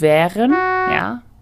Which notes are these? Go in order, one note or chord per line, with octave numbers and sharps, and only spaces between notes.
F#4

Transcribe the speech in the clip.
wären. Ja,